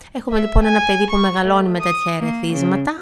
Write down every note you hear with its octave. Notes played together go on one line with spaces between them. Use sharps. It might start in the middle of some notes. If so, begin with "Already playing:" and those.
E5
G#5
C#6
A3
D#6
A#3
C#3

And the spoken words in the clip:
Έχουμε λοιπόν ένα παιδί που μεγαλώνει με τέτοια ερεθίσματα.